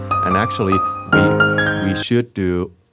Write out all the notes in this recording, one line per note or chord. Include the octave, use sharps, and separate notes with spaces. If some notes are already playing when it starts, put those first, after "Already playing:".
Already playing: G2 C4
D#6
D6
D#6
G#2 D#3 G#3 C4 F6
F6
G#6
G6